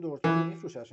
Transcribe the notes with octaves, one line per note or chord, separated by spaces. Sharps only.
E3